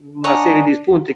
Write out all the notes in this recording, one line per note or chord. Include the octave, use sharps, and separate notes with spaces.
D4 C#5 D#5 F#5 G#5 A#5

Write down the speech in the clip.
una serie di spunti